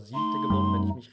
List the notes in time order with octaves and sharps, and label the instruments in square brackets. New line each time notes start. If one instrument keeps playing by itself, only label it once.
[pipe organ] A3 D#4 [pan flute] C6
[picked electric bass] F#2 G3